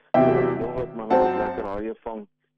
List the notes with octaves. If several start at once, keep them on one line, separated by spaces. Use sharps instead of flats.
E2 C3 F#3 E5 G5
F#2 F#3 C4 F#5 A5